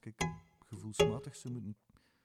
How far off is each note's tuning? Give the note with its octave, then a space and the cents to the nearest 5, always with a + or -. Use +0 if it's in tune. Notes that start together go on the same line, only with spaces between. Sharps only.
G#5 +0 B5 +40
G#4 +0 C#5 +15